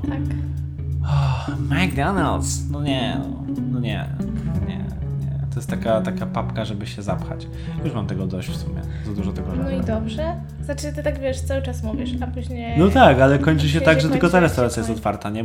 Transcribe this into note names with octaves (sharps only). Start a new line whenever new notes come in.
C#4
E2 C#3 D4
E2 C#3
E2 C#3 D4
C#4
E2 C#3 C#4
D2 C#3 C#4
B3
C#4
C#4
D2 C#3 B3
G3
D2 C#3 A3
D3
E3
F#3
G3
D2 C#3
C#2 B2 F#3
G3
F#3
C#2 B2
C#2 B2 E3
E3
C#2 B2 D3
D2 D3 E3
D2 D3 F#3
D3
E3
F#3
D2 D3 A3
D2 D3
E2 D3
C#4
E2 D3 B3
E2 D3
E2 D3 C#4
D3 C#4